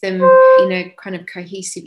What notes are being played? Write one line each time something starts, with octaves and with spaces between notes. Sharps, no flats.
C5